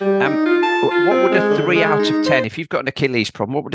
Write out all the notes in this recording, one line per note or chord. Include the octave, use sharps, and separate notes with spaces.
G3
D#4
F4
A5
F4
C4
G#3
D3
G#3
D#4
C5